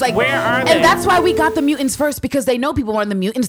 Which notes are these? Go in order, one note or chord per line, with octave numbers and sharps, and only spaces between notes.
B2 E5
D5
B2
E4
B1 E4
C4
B1 B3
E4
E2 F4
E1
E1 A4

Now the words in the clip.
Like where are they? And that's why we got the mutants first because they know people want the mutants.